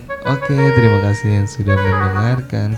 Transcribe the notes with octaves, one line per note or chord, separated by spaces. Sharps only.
C#5
B4
C#5
A#4
C#5
B4
A#4
G#4
F#4
F#4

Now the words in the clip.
Oke, terima kasih yang sudah mendengarkan.